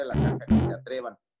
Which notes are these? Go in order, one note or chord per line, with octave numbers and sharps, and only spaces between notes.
D2 C3
E2 C3 A3